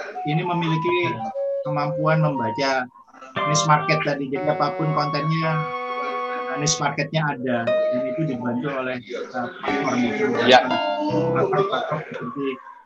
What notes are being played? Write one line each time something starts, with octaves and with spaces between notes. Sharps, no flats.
F#5
A5
B5
B5
G5
C#5
C5
A#5
G3 D5 F5 C6
G4
F#3
C#6
B3
D#5
C#4 D4 G4 A4 F#5
D#4 G#4 D5
A3 E4 F5
C2 F2 E3 B4